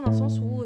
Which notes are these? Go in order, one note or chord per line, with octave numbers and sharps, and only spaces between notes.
A2